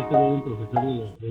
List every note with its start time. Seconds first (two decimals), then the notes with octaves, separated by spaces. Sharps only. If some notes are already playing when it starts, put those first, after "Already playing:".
Already playing: C#3 G#3 D#4 F#4
0.14 D#5 F#5
0.76 F5 G#5